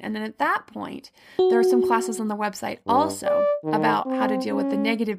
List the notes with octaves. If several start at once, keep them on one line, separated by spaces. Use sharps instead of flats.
F#4
G2
D5
D#3
C4
C#4